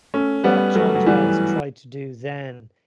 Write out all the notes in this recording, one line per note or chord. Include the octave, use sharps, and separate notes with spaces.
A3 C#4
G3 B3
F#3 A3
F#3
E3 G3